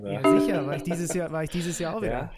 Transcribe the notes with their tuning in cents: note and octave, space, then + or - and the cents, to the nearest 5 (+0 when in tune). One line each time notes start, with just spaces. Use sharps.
D4 +0 G4 -25 E5 -20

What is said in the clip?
Oder? Ja, sicher, war ich dieses Jahr, war ich dieses Jahr auch wieder.